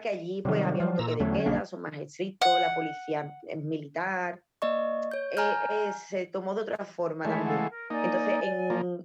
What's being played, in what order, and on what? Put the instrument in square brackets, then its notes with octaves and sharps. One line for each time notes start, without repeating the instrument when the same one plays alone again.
[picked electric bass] C3 D#3 [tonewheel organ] F#3 G3
[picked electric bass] F3
[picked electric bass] A#2 [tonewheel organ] A#5 E6
[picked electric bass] E2 A3 [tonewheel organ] D3 F#3 C#4
[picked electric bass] B1 A#3 D4
[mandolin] F#5
[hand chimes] A#3 D5 D#5 C#6
C#5 G6
G#5 A#5 F6 G6
[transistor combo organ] E3 G#3 A3 [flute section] E4 C#5 E5
[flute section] A4 F5 F#5
A#4
[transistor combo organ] A#3 D#4 [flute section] D5 G#5
[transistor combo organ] F3 A#3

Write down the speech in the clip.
que allí pues había un toque de queda, son más estrictos, la policía es militar, eh, eh, se tomó de otra forma también. Entonces, en,